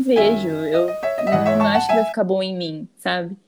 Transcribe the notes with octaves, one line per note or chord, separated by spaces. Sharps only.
F#2 D#3 F#3 E5 G#5
D#5
D#5
C#5 E5
D#5
E5
G#2 E3 D#5 F#5
C#5 E5
A5 C#6
F#5 A5
E5 G#5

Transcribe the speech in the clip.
vejo, eu não acho que vai ficar bom em mim, sabe?